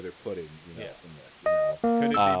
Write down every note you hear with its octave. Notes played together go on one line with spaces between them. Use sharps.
D#5
A#3
E6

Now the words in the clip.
their pudding, you know, Yeah. from this. You know, Could it be Uh,